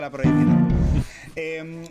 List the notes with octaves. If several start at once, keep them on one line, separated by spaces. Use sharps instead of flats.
D#3 B3 D4
D3 F3 A#3
E1 C#2